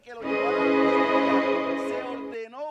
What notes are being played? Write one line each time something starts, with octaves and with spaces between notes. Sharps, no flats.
C#4 E4 G#4 B4 C5 D#5